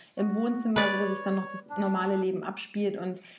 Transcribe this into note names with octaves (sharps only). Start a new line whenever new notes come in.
F#4
B4 C#5 D5
D4